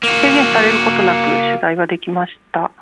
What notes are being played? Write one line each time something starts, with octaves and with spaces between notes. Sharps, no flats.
A#3 F#4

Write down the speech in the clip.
制限されることなく取材ができました。